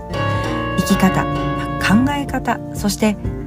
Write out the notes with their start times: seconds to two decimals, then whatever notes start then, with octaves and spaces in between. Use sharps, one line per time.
0.13 G#2 C#3 C#5
0.44 A#2 D#3 C#5
0.89 C#3 F#3
1.35 C#3 F#3
1.81 G#2 C#3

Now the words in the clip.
生き方、ま考え方そして